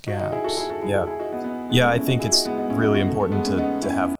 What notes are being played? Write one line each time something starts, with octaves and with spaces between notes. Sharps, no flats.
D#4 F#4
D#4 F#4
E4 G#4
F#4 A4
E4 G#4
F#4 A4
E4 G#4
F#4 A4
E4 G#4
D#4 F#4
B3 D#4
B3 D#4
G#3 B3
A3 C#4
C#4 E4
D#4 F#4
E4 G#4
D#4 F#4
G#3 B3
B3 D#4
C#4 E4
D#4 F#4
D#4 F#4
A3
A3
G#3 B3
A3 C#4
B3 D#4
C#4 E4